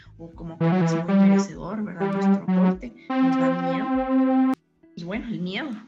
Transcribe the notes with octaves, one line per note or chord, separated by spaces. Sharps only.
E3
F#3
E3
G3
G3
F#3
C4